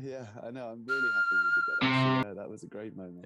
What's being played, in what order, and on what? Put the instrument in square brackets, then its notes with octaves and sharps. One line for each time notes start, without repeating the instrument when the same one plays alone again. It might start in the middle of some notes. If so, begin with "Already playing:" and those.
[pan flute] F6
[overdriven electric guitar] C3